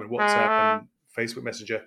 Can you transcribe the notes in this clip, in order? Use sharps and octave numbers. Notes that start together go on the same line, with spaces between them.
G#3
A3